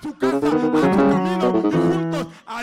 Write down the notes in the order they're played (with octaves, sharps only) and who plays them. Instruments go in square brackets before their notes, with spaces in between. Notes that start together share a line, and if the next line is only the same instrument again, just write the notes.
[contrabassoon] C3
C#3
D3
[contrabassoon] D#3 [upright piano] B3
[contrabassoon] D#3
D#3
[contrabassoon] C#3 [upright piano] F#3
[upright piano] G3
[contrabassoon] C#3
[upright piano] G3
F#3
[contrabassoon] B2
A2
G#2
[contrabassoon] F2 [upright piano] E3